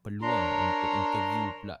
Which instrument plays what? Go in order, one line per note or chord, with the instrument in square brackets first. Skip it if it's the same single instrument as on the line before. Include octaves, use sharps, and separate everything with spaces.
[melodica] D4 A#5 C6 [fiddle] A#4 C#5